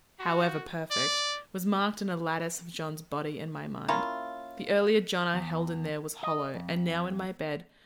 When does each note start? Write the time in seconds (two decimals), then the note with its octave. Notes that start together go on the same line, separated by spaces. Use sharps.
0.20 F#4
0.91 D5
3.88 A#3 C#4 E4 F4
5.34 E2
6.23 D#5
6.55 F2